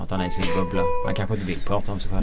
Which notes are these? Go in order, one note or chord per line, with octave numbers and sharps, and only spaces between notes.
A4
B4
B4
C#5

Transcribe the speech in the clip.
Att han är i sin bubbla. Han kanske inte vill prata om sig själv.